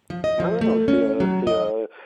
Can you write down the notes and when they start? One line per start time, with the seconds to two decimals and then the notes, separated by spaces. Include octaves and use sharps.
0.10 F3
0.24 D#5
0.40 F3
0.61 A3
0.88 C#4
1.20 F#3
1.47 D#5